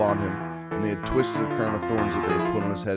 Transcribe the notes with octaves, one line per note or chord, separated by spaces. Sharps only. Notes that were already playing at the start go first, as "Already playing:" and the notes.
Already playing: E2 F4
E3
E3
E3 A4
A2
E4
F4
D3 E4
F4
F2 F4
F4
E2 F4
F4
A4
F3 G#4
E4
F4
F3 D4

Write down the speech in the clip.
on him, and they had twisted a crown of thorns that they had put on his head